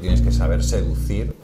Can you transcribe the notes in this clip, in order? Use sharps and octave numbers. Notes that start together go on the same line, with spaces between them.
A#1 D3